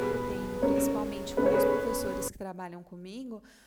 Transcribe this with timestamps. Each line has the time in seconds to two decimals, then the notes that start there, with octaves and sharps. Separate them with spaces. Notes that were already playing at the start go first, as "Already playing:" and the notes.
Already playing: E2 B2 G3 B3 G#4 B4
0.62 C#2 C#3 G3 C#4 A#4 C#5
1.37 C#2 C#3 G#3 C#4 B4
1.45 C#5
1.54 G#4 B4